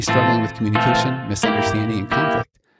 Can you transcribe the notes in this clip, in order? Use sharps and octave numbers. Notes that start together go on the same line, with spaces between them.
A2 E3 A3 C4 F4 A4
A2
A#2 E3 A3 C4 F4 A4
A2 A#3 E4 G4
G2
A#2
A#3 E4 G4